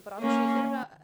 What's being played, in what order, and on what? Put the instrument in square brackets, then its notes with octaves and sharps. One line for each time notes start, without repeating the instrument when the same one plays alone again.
[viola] A#3 C#4